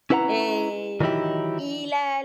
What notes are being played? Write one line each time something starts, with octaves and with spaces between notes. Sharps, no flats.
C#4 E4 B4 F#5 G5 A#5
D#3 E3 F#3 D#4 E4 G4